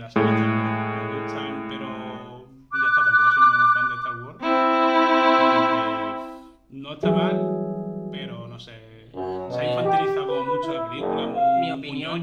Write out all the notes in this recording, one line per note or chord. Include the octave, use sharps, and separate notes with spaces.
A2 G#3
D6 F#6
C4 E4
E3 F#3 G3 G#4 E5
F#2
B2
G4
B4
E4
F#1
F5